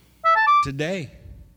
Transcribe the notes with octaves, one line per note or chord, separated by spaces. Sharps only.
E5
A5
D6